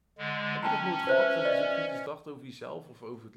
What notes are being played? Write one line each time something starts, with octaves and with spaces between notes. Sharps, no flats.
D3 G#3
C#4 G5 A5 A#5
B4 C5 E5
D5 D#5